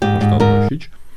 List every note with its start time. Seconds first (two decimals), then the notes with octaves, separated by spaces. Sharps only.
0.02 G#2 G4
0.21 G#2
0.40 G#2 A#4